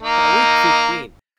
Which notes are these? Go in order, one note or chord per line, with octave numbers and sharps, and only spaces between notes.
A#3 D#4